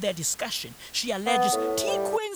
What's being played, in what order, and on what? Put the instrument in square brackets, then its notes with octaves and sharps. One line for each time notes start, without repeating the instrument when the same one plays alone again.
[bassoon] B3
A2
G3